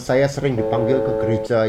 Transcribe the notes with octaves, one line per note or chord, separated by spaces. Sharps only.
A2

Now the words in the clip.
saya sering dipanggil ke gereja